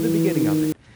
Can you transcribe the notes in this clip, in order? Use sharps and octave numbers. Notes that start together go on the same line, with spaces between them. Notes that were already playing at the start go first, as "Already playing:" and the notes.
Already playing: E3
D#3